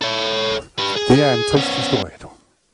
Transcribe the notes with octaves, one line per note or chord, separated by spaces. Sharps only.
A4 C#5
G4 B4
G#4
B3 C#4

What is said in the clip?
Det er en trist historie, du.